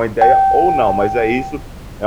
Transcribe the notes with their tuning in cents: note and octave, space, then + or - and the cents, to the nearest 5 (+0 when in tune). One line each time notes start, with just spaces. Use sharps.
G5 -15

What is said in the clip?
a ideia ou não, mas é isso, é